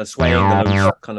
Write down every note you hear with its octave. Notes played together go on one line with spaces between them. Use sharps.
E2
F2
G2
G2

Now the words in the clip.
of swaying, the low kind